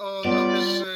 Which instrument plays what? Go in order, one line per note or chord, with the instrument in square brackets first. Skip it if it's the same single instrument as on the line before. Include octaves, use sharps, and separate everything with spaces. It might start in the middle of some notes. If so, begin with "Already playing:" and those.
[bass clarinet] G3 [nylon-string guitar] B3 C#4 A4 [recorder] F4 [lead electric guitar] D5